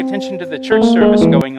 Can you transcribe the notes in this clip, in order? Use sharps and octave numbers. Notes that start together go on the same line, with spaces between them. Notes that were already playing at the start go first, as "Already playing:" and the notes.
Already playing: C4
A3
A#3
G#3
E3